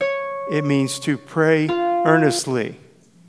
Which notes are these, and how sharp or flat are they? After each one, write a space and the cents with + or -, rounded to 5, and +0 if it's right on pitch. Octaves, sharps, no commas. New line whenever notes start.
C#5 -5
F4 -10